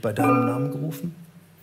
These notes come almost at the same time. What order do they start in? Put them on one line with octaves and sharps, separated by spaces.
C#4 A4 B4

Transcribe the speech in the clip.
bei deinem Namen gerufen.